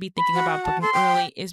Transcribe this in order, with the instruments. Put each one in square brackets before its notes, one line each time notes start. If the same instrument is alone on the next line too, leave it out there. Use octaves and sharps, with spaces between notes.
[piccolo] B5
[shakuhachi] F#4
[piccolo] A5
[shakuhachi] A4 [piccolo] C6
[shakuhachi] G5